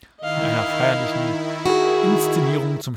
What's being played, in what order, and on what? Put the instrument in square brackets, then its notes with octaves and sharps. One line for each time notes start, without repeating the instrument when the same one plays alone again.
[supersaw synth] D#3 E4 [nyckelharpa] D#5 F5
[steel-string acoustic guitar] F#4 [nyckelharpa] G#4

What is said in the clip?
in einer feierlichen Inszenierung zum